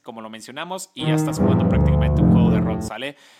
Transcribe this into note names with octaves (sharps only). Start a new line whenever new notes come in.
D#3
E2 G2 A#2 F3
D2
F1 G#2
A2